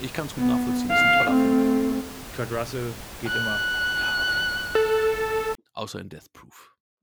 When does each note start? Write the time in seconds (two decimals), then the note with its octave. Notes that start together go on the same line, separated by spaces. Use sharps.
0.38 B3
0.91 F5
1.30 A3 C4
3.27 F#6
4.75 A4